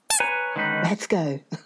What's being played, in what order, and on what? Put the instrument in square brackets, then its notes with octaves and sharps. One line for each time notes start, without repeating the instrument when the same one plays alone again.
[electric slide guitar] B4 C#5 G#5 A#5
D3 D#3 G#3 C#4 D#4 B4